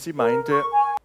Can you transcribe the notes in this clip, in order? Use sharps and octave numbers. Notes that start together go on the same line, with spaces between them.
A#4
C#6
G#5